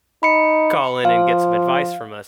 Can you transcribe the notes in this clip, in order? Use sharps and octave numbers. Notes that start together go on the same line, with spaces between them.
D#4 B5 C#7
F3 F5